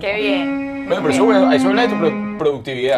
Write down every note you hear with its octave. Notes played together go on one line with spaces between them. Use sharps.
C#4
C4
G#3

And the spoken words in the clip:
Qué bien. Bueno, pero eso, eso habla de tu pro- productividad.